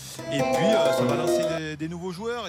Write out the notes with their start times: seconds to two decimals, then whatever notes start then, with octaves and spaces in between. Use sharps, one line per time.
0.19 E4
0.39 C4
0.54 E3
0.73 A#4
0.85 C5
0.98 B2
1.09 F3
1.27 D#5
1.43 E4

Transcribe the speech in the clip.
Et puis, ça va lancer des, des nouveaux joueurs.